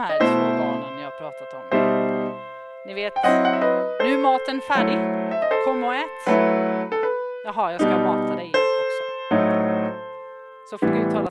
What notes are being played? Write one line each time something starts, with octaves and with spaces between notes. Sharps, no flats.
D#5
B2 A3 E4 C5 E5
B2 G3 D#4 C5 E5
G5
F#3 C4 E4 D#5 F#5
F#5
E5
B4 D#5
A4 C5
F#3 A3 E4
E5
D#5
A4 C5
F#3 A3 E4 B4
A4
B4
B2 G3 D#4
A4 C5
A2 F#3 A3 D#4
A2 E3 G3 B3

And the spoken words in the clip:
här två barnen jag pratat om. Ni vet, nu är maten färdig, kom och ät. Jaha, jag ska mata dig också. Ja. Så får Gud tala